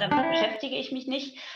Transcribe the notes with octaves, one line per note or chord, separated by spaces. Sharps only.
D4
C4
E4